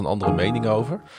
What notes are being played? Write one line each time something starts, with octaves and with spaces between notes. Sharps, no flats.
D2 E3 G#4 F5 G#5 D#6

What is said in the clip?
een andere mening over.